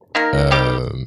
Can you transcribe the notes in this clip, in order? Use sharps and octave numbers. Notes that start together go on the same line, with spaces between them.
D#3 A#3 A#4
D#3 G3 G4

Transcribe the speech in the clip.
euh,